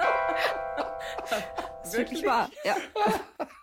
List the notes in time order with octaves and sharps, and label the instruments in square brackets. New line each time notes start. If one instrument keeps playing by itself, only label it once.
[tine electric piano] B4 C5 E5 F5 G5 C#6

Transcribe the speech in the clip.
wirklich wahr, ja.